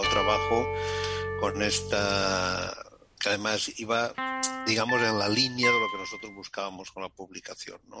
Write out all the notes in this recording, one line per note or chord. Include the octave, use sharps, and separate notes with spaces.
F#1 A4 D5
C4
A5
C6